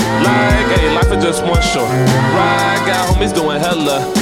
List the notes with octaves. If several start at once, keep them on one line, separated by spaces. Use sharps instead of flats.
B2
A#4
F5
C3
E3 F4